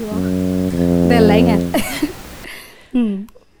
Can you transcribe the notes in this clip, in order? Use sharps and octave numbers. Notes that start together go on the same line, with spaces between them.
F#2
F2